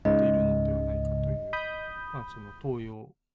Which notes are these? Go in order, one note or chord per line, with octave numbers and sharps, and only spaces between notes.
C#2 G#2 C#3 D#5
B5 D#6 G6